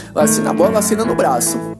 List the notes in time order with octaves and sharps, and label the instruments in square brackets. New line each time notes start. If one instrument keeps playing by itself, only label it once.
[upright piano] D#3 [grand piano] A3
[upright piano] F#2
E3
E3